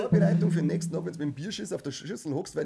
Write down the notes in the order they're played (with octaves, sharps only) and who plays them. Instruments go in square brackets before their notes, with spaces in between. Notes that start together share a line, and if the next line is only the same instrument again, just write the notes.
[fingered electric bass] E3 F3 G3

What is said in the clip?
Vorbereitung für den nächsten Tag, wenn du mit dem Bierschiss auf der Schüssel hockst, weil